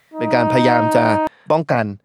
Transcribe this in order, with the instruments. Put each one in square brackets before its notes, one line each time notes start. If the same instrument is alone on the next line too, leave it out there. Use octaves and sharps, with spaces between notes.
[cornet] D#4